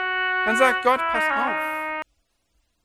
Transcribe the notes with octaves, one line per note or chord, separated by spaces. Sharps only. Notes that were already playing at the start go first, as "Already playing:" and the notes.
Already playing: F#4
E4
D#4
C#4
D#4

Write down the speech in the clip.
dann sagt Gott, pass auf.